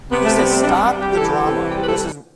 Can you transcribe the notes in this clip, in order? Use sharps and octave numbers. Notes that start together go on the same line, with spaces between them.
C3 B3
A3
G3 B3
C4
G3 D4
G3
G4
G4
E3 A4
C3 A4
G3 G4
B4
A4